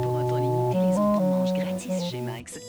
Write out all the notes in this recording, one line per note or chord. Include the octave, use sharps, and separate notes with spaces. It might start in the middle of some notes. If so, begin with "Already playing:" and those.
Already playing: B2
F#3
G#3
F#3
F#3
F#3
F3
B2